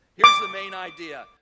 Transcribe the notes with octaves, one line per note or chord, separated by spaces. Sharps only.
D6